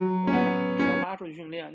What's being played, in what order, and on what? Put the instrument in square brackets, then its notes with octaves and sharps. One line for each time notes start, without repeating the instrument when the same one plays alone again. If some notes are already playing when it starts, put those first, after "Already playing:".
Already playing: [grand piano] F#3
C#4
B3
C#4